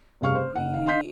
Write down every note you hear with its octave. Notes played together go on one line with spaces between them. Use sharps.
F1 G2 C#3 F5 C#6 F6
C5
F#1 F#5
D#3 F5
D#5 F5 C6 G6 B6 C7